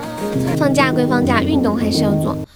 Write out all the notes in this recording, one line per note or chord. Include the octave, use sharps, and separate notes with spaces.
G#3
C3
D#3
G#3
D#3
D#3
G3
F#2
F2
F2
F2
F2
D#3
D#3
D#3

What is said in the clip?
放假归放假，运动还是要做。